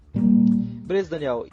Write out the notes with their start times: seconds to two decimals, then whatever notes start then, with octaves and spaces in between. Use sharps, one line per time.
0.14 A#2 G3 A#3